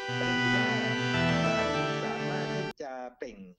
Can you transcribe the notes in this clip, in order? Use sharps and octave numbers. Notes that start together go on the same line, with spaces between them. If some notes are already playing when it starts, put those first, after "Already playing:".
Already playing: G4 B4
B2
B3
B2
A3
B2
B2
B2
E2 E5 A5
A3 D5 G5
E4 B4 E5
E4 A4 D5
D3 G4
A3
A3
D3
A3
D3